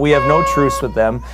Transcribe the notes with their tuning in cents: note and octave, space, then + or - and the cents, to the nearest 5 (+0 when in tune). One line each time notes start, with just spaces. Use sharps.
C#5 -20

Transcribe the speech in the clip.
We have no truce with them.